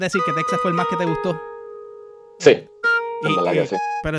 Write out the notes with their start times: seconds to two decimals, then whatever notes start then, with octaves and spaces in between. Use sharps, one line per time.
0.13 F6
0.18 B4 D#6
0.48 B4
0.77 A#4
1.07 G#4
2.84 A#4 F6
3.24 F6
3.28 D#6
3.73 G#5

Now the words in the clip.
decir que Texas fue el más que te gustó? Sí. En verdad que sí. Pero